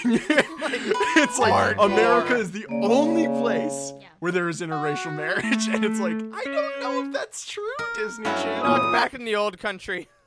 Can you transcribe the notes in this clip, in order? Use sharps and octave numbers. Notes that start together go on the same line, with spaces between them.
B4
G2 A5
F4 B4
C#3 A#3 D5
F#4
A3
C#4
A#4
G2 F#3 C#4 E4 F#4 A4
A#2 E3 B3 D#6